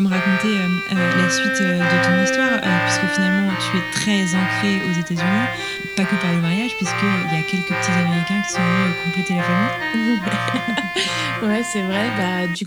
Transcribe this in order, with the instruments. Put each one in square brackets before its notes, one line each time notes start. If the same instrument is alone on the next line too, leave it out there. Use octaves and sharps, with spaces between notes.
[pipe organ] C3 F3 G4 G5
A#2 F3 C4 C5
A2 F3 C4 C5
A2 F3 D4 D5
A#2 F3 D#4 D#5
A2 F3
A2 F3 F4 F5
G4 G5
C3 F3
A4 A5
A#2 F3 G4 G5
G4 G5
A2 F3
F4 F5
A#2 F3 G4 G5
A#2 F3 F4 F5
D#4 D#5
A#2 F3 F4 F5
A#2 F3
F4 F5
A2 F3 D#4 D#5